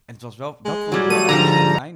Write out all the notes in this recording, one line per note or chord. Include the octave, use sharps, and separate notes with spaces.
G#3
F#3 G3
A3 D#7
G#2 D3 F3 G3 A#5